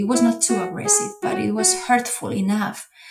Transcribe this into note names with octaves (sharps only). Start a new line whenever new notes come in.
E4
F#4
G#4
F#4
F#4